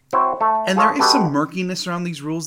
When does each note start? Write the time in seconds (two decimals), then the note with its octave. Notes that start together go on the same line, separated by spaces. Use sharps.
0.13 C4 E4 F#4 C5 C#5 G5
0.40 A3 A4
0.76 F4 G#4 A4 C#5 F5
0.99 G#3 F#4 G4 A4 B4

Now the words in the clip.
and there is some murkiness around these rules.